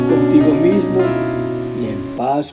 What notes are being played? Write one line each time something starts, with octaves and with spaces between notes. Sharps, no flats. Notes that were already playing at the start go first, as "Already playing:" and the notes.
Already playing: B2 C#4 D#4
D4
B2 D#4
D#4
B2
F4
E4
B2
C#4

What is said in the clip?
contigo mismo y en paz